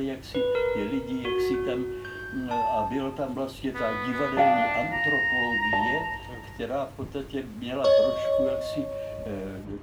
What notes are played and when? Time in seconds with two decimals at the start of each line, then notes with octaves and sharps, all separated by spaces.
0.35 B4
0.55 A#4
1.25 F#4
2.05 G6
2.51 A5
3.75 B3
4.12 B3
4.37 D4 F5 G5 A5
4.92 A#5
5.73 A5
7.84 C#5 D#5 C#6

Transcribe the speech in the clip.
jaksi je lidi, jak si tam a byla tam vlastně ta divadelní antropologie, která v podstatě měla trošku jaksi eh,